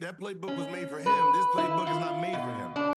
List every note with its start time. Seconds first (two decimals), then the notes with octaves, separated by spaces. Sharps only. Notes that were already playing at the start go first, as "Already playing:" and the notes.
0.48 C#4
1.06 B4
1.58 E4
1.87 F4
2.33 B2
2.76 D4